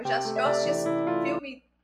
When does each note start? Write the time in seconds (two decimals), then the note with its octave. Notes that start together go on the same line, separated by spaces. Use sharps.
0.05 C3 G5
0.25 A3
0.36 E5
0.45 C3 D5
0.65 E3
0.86 C3 E4
1.07 A3 F4